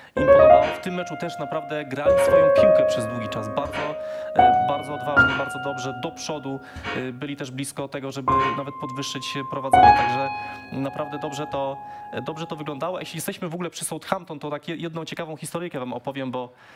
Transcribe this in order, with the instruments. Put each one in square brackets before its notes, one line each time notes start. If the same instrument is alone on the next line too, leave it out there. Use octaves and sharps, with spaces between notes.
[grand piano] C5
C#5
D#5
F5
C#5
C5
C#5
D#5
F#5
F6
C6
F#5
G#5